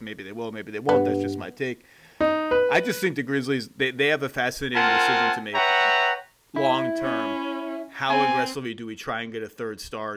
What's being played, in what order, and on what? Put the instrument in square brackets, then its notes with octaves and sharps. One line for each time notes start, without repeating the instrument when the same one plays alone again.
[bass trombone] G2 [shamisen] B3
[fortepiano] D#4
B4
[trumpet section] C4 F4 A#4 F#5 G#5 A5
B4 C#5 E5 F#5 G5 A#5
[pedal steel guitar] E4
[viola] C#4
[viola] C4 [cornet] G#5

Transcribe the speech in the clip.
Maybe they will. Maybe they won't. That's just my take. I just think the Grizzlies they, they have a fascinating decision to make long term how aggressively do we try and get a third star?